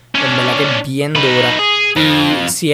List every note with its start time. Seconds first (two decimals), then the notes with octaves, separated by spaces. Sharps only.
0.15 C#4 D4
1.16 D#4 B4
1.59 G#4
1.96 F2